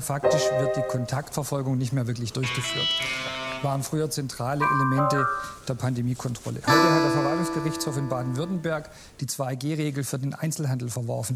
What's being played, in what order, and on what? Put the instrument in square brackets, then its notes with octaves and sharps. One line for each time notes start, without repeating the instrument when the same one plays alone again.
[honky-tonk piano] G4 C5 D#5
[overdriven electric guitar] B2
E4
C3
[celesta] B5 C6 D6 G6 D7
C#5 D5 G5 C6 D#6 E6
D6 E6 F6 G6
[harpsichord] D4 E4 B4